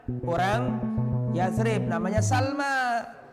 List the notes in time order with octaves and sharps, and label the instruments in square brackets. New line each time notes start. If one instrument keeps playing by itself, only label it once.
[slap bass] B2
B2
B2
B2
A3
A3
B2
B2
A3
A3
B2
F#3
A3
F#3
G#2
D4